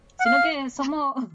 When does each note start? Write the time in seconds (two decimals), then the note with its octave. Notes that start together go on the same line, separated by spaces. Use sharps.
0.20 F#5
0.25 F5